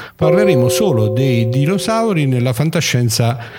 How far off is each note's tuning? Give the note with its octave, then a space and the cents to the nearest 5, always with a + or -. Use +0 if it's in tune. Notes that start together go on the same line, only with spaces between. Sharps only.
F#4 +0 C5 +0 F#5 -15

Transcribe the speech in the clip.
parleremo solo dei dinosauri nella fantascienza